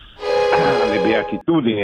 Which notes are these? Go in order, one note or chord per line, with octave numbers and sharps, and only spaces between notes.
G#4 B4 C5 D5 G#5